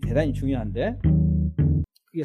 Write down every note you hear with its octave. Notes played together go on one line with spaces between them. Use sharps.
G1
D#2 D#3 E3 F#3
D1 E2 D3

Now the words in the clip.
대단히 중요한데 그게